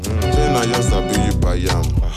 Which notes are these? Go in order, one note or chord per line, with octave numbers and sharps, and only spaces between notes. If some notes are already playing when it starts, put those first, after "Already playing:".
B1 C3 F#4 D5 F#5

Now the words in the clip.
Say I just sabi you buy yam.